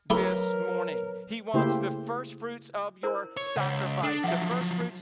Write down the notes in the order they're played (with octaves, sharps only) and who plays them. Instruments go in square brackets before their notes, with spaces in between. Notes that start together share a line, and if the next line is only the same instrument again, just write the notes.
[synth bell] F#3 [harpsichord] A3 E4 G4 [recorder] A#4 [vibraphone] B4 C#5
[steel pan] C#3 A3 A#3 E4 G4 C5
[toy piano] E4 A#4 C5
[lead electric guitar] C#5
[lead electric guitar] C#2 [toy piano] C#5 F#5
[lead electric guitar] D4 [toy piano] A4
[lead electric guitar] F3 F#3 [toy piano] E5 F#5